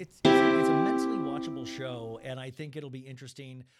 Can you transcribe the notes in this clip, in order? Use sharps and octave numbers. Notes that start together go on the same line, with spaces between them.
C4 E4 G4